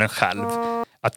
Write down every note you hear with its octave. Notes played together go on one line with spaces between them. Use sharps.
A#3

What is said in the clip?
en själv, att